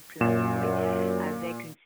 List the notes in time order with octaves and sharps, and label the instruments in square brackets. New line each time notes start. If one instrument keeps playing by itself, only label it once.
[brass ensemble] F#2 [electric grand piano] A#2 E7